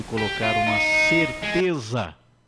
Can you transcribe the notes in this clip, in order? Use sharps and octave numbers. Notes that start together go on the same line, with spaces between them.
G4
F4
D#4
G#3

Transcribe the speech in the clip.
e colocar uma certeza